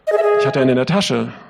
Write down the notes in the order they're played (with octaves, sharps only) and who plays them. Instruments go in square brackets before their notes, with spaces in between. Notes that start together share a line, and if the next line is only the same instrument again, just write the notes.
[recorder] D#5
G#4
E5
G#4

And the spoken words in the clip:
Ich hatte einen in der Tasche